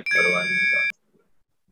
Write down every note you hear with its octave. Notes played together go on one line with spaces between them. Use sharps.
G#6 C#7 D7